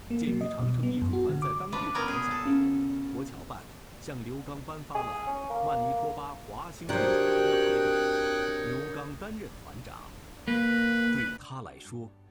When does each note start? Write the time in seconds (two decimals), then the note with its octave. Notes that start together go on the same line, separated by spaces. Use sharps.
0.11 A#3
0.27 F#3
0.41 D#5
0.59 B2
0.83 B3
1.02 F#2
1.13 F#4
1.29 D3
1.42 D6
1.72 F3 D4 B4
1.95 B3 C#4 A#4
2.08 G#4
2.31 A4
2.45 C#3
4.95 G#4
5.27 C#4
5.50 A#3
6.89 C3 F#3 D4 D#4 A#4 C#5 G5 F#6
10.48 A#3 B4